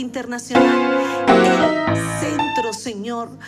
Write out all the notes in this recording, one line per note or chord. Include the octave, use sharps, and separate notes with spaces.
B3 C#4 F4 B4 C5
F#3 A#3 C4 E4 F#4 G4
D#4 E5
A1
A5